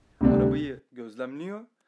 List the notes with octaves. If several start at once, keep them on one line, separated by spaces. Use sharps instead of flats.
D2 C3 G3 D4